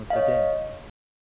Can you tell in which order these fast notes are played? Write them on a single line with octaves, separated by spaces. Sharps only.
F5 D#5 C#5